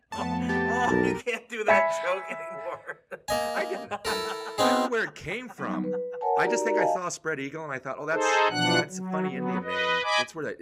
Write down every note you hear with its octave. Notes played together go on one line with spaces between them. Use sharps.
F2 A3 B3 A5
G4 A5
B1 B3 A#4
E5 G#5 B5 G#6 B6 C#7
A#3 D#5 G#5
E4 A4 A#4
B3 C4 D#4 G#4
F#3 G3 B3 D#4
B4
A#4 C#5 F#5 G#5 A5
D#4 F#4 G4 A#4 D5 A#5
D#5 F5 G#5 A5
D#4 G#4 A4 C5
B2 E3 F3 D4 F#5 F#6
F#3
F#3 B3
B4 D#5
D#5 G#5 B5 D6